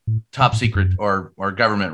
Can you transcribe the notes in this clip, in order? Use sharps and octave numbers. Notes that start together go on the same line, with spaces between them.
A2
C3
A2
A2
F#2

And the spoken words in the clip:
top secret or or government